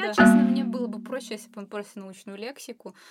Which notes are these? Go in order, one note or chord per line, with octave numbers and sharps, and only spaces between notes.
G3 A#3 B3 F#4